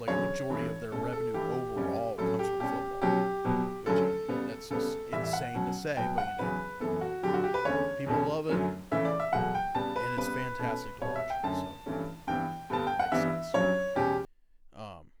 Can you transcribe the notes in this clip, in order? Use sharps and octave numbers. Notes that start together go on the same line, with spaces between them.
E2 D3 F#3 C#4 C#5
G2 E3 A3 C#4
B2 A3 C#4 A4
A4
G2 E3 A3 G4
F#2 C#3 G3 C#4
A2 F#3 C#4 A4
G4
B2 G3 C#4 G4
B2 F#3 C#4 G4
B2 F#3 B3
G2 D3 F#3 A3 C#4 A4
C#3 G3 B3
C#3 G3 B3 A4
A2 E3 G3 E5
E5
F#5
B2 F#3 C#4
B2 F#3 B3 G5
F#5
E2 C#3 F#3 C#4 B4
F#2 E3 B3 A4
F#4
G2 D3 F#3 G4
F#4
G4
B4
E2 D3 A3 C#4 C#5
E2 B2 A3 C#4
F#2 D3 F#3 A3 C#4
C#3 E3 A3 C#4 E5
D5
E5
E2 B2 F#3 A3 F#5
G5
C#3 G3 B3 A5
B4
C#3 G3 B3 B4
B2 A3 C#4
B2 G3 B3 C#5
E5
G5
F#2 D3 A3 C#4 A5
G2 E3 A3 C#4
G2 E3 B3 G5
G2 D3 G3 B3 A5
G5
F#5
G2 E3 G3 B3 E5
G2 F#3 C#4 C#5
E2 B2 G3 C#4 G4